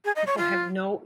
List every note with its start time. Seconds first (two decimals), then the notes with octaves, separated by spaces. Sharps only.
0.05 G#4
0.16 D#5
0.27 C#5
0.38 F4